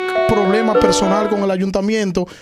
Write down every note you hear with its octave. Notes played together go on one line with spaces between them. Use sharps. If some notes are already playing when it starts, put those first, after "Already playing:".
Already playing: F#4
E5
D5
D4 B4
E4